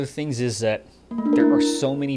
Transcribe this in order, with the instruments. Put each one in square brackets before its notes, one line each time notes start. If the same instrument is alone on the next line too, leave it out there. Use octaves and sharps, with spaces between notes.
[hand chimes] A#3
A3
D4
A#4
E4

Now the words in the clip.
the things is that there are so many